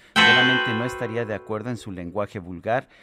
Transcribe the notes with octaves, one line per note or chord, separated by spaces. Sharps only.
F#4 A4 B4 C5 E5 G5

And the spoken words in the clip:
Solamente no estaría de acuerdo en su lenguaje vulgar.